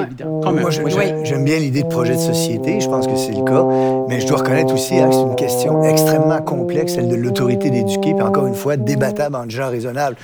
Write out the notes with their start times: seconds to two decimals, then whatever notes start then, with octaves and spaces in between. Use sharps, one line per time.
0.22 D#3
1.77 E3
2.55 C3
3.33 C3
4.12 C3
4.89 C3
5.29 B2
5.67 D#3
6.45 F3
7.23 G3
8.79 G#3